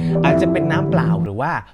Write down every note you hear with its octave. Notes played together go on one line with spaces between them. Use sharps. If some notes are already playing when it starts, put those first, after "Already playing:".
Already playing: E2
G3
D5
F2 E4 E5
F3
D3
G2
A1
F3